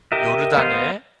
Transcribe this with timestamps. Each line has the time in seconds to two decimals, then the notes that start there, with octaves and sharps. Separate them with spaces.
0.12 G4 A#4 D#5 E5
0.57 B3 C5 D#5 F5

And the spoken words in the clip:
요르단에